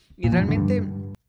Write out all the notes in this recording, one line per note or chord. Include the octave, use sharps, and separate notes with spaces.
A#2
F3
G2
D3
G2